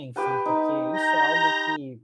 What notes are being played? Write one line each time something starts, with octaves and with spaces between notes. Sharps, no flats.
G4 B4 G5
D#4
A#5 G6 A#6